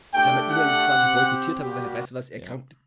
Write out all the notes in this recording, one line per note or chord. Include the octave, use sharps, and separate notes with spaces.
A3 D4 G4 G5
F#5
C4 G4
G3 A#3 F#4 G4